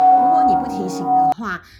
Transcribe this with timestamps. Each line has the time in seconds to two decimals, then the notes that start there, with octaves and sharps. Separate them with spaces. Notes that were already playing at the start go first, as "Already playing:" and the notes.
Already playing: F#2 D#4 F#4
0.11 C#4
0.17 D#3 B3
0.48 D#3 A#3
0.79 D#3 A#3 C#4
1.00 B3 D#4